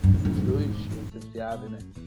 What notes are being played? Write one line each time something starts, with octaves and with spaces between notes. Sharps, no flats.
G2
G#2
F2
G#2